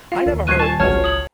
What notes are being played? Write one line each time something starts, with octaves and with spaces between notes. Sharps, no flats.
F4 F5
D#2 A#4
D#1 C#6 F#6 G#6 C7 D#7
G#5 A5 C#6
G#1 C#2 F#3 C#5 A5 F6
D#6 F#7